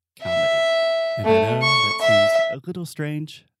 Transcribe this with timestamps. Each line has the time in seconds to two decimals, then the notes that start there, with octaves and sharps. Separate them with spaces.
0.23 E5
1.25 A3
1.63 C#6
2.02 E5